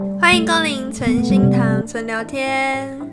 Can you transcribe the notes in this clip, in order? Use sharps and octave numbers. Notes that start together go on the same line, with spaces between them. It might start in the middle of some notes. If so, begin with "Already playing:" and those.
Already playing: G3
A3
B3
A3
G3
C3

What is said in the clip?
欢迎光临存心堂存聊天。